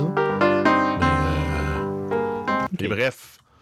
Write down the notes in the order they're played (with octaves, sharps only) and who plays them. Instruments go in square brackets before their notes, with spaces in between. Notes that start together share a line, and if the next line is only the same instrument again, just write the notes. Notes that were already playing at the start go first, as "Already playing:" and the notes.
Already playing: [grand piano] D3 G3
[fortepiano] G4 A#4
[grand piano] G2
[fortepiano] D4 F4
[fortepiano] C4 D#4 [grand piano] D4
[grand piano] D3 [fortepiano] C4
[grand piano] G3
G2
[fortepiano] A#3 [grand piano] G#4
[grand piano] G#3 [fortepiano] C4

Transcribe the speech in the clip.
Hein. Mais, euh... bref,